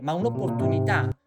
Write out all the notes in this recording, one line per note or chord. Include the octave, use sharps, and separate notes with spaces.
A#2
C3
A#2
G#2 C3